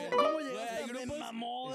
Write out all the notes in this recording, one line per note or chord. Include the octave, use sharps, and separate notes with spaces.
B4
D5
D#5